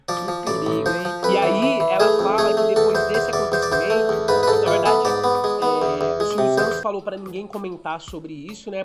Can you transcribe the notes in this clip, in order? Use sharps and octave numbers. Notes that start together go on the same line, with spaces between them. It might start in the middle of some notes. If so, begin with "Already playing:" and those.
F3 D5
F3
A1 D5
A1
F3 C5
F3
F2 B4
E3
E3
E3
A3 G#4
F2
A3 G#4
A3
E2 A4
E2 C5
E2 C5
E2 D5
E2 C5
D5
E2 C5
A3
E2
G#2 B4
B4
G#2 A4
E3 F4
B3 A4
G#2 D5
B3
G#3
B3
E2
E2
G#3
C3
E2 C5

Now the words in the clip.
Que perigo, hein? E aí ela fala que depois desse acontecimento, na verdade, é, o Silvio Santos falou para ninguém comentar sobre isso, né?